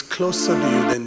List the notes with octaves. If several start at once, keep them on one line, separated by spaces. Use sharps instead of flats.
A3 D4 F4